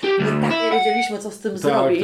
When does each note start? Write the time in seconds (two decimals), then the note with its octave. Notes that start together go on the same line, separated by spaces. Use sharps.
0.04 G4
0.20 D2
0.51 E4
0.72 F#5